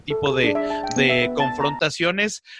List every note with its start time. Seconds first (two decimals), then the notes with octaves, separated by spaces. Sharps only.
0.10 A4
0.27 G#4
0.44 D4
0.55 E5
0.70 A5
0.84 G5
0.96 B3
1.09 E5
1.22 B4
1.40 A5
1.61 A#5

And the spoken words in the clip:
tipo de, de confrontaciones,